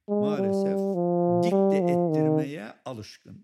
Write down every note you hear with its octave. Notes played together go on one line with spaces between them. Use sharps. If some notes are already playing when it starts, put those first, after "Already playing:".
G#3
G3
F3
G3
F3
D#3